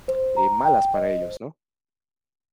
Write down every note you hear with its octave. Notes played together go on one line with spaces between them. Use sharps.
C5
A#5
G5
D#5
C5